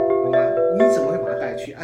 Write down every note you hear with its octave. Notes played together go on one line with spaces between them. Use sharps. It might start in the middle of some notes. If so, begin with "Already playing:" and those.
Already playing: F4 G4 B4 E5 F5
G4
D5 E5
B4
G4 E5
G4
D5